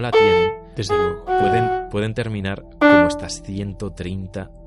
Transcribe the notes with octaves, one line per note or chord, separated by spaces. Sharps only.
A4
G#4
F#4
D4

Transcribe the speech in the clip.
la tienen, desde luego, pueden, pueden terminar como estas 130